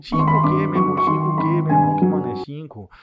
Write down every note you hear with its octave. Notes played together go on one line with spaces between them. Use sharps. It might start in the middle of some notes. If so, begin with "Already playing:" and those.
G#1 C#6
C6
B5
C6
G2 D6
F#3 C#6
C#6
D#3 C6
G#1 B5
G2 G#5
F#3